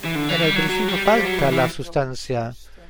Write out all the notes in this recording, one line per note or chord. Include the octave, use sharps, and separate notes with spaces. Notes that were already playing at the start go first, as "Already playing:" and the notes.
E3
D3
E3
G3
F#3
F#3
G3
G3
F#3
E3
E3